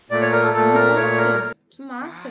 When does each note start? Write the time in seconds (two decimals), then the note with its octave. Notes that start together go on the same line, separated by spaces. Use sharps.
0.11 A#2 A3 D5
0.21 C#5
0.32 A#4
0.43 A4
0.54 A#2 A3 A4
0.75 A#4
0.96 A#2 A3 C#5
1.18 A#4
1.34 A#4